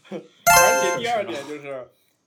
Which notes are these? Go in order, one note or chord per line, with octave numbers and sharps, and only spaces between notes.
C5 F5 A5 C6